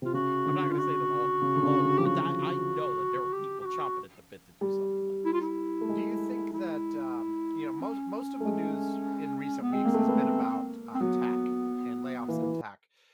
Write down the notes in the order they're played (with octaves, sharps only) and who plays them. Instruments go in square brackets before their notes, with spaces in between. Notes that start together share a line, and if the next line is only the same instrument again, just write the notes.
[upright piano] C3 [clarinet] F4
[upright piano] C#3 [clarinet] F#4
[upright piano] D3
[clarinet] F4
F#4
[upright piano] C#3
D3
C#3
D3
[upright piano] F3 [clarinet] G4
[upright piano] F#3 [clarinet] F#4
[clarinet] G4
G4
F#4
[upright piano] G3
[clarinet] E4
F4
E4
[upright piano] A3
G#3
[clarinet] E4
C#4
[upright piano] A3
G#3
[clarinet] B3
[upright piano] G#3 [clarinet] C4
[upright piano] A#3
A3
B3
A#3
[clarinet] C4
[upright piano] F#3 [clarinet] B3
[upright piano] E3 [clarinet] A#3
[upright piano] E3